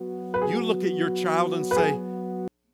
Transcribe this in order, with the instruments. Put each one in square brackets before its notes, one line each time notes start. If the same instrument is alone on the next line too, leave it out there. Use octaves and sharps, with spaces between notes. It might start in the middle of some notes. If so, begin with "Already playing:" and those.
Already playing: [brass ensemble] F#3 B3 F#4
[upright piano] B4
G#4
B4
G#4